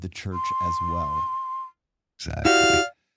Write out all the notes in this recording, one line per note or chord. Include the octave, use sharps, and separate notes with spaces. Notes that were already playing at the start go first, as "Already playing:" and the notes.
C6
E4 F#4 G4 D5 F5